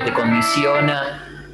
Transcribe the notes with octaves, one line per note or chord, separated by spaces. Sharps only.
C4
C#4
D4
D#4
D4 E4
D4 E4